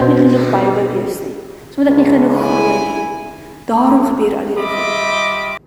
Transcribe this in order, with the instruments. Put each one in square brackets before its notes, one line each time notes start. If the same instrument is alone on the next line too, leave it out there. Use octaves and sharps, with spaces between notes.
[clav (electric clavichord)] B2 C5
[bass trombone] C#2
[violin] E4 G#5
[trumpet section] G3 F4 D#5 E5 B5 D6